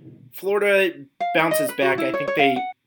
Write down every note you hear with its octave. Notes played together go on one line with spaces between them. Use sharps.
F5
D#4
D#5
B4
F#4
E4
C#5
C#5
F5
F#5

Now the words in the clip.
Florida bounces back. I think they